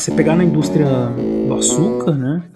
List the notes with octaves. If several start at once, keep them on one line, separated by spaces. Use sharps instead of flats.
D2
F#2
C#3
A1
B2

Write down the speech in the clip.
Você pegar na indústria do açúcar, né?